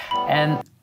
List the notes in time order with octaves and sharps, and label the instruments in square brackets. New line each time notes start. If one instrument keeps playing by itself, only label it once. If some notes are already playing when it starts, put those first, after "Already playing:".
[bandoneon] A2 G3 B3 [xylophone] B5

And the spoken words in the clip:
En